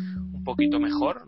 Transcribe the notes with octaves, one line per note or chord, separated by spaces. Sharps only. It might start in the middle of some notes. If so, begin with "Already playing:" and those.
Already playing: F#3
D#2
D4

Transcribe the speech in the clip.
un poquito mejor.